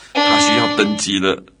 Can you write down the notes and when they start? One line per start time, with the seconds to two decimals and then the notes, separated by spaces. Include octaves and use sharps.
0.15 D4